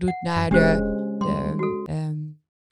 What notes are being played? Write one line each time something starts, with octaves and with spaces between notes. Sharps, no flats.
F#5
F#2
E1 G#3 C#4 D4 G4 C5
G3 C6
F#4 A4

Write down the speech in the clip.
doet naar de, de ehm,